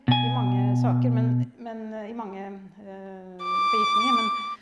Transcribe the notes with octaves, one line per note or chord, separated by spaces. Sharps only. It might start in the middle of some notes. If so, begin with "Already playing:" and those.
B2 G#5
D6